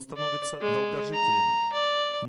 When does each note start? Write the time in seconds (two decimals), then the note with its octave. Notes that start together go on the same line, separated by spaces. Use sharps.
0.17 D5
0.61 G#3
1.13 A#5
1.73 D5